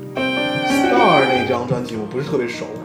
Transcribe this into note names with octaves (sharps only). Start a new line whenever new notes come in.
C4 G5
D4
C#4
F#4
F#4 G5
G#4